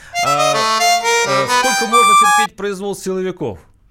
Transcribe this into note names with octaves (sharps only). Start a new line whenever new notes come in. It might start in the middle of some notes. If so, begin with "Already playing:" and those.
F5
E5
D#5
A3
F5
A#4
G3
B3
G5
D6
G#5